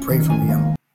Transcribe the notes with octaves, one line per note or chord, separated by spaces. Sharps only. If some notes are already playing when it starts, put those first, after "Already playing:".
Already playing: C#4
D#3
D#3 G#5
A#3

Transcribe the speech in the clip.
Pray for me. I'm,